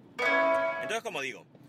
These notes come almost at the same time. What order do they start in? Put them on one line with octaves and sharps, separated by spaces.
B3 E4 C#4